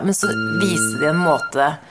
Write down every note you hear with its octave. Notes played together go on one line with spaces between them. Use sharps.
A2 F6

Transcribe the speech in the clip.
Men så viste de en måte